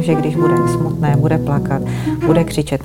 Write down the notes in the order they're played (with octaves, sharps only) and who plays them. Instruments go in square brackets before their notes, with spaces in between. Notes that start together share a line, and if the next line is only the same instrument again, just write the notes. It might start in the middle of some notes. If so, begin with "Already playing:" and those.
Already playing: [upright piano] E2 B3
[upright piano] B3 [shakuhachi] G4
[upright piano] E2 [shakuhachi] F4
[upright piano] B2
E2
B2
B3
F#3
B2
[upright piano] D3 [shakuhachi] D#4
[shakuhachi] F4
[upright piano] G#3 [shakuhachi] E4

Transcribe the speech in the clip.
že když bude smutné, bude plakat, bude křičet